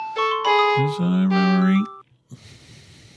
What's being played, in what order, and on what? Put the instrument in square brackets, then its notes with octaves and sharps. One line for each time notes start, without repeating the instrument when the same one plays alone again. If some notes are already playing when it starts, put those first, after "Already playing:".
Already playing: [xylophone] A5
[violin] A4 [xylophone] C#6
[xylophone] C6
[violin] G#4 [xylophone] B5
[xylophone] D#6
[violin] G4
[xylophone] E6
D6